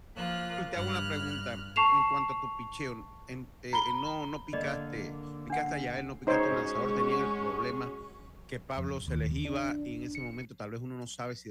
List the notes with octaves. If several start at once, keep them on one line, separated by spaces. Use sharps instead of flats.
F3 A#3 F4 F#6
G2 F6 F#6
A5 C#6 C7 E7 F7
A#5 B5 G7
D3 A#3 D5 D#5
D4 F#5
G#3 C#4 D#4 F#4 C5 C#5 C#6
F2
D#2
D4
C#7